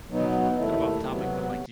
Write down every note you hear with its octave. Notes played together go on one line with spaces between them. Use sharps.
B2 F#3 B3 D#4
D#2 D#3 A3 E4
C3 F#3 B3 F#4